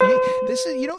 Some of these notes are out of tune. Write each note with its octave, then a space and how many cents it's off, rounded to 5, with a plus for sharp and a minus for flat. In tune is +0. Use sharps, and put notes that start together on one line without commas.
C5 -35